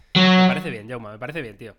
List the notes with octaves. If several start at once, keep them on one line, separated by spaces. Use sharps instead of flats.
F#3